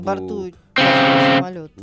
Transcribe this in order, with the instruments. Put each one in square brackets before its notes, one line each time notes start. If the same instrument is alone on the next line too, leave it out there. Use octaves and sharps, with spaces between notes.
[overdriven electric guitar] C#3 C4